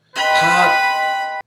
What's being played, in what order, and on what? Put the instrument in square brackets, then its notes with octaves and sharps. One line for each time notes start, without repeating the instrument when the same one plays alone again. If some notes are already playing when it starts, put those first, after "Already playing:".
[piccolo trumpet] B4 [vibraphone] D#5 G5 C6 [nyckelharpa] B5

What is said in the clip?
他